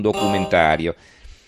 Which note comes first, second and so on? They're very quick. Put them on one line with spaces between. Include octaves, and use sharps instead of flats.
G3 D#4 C4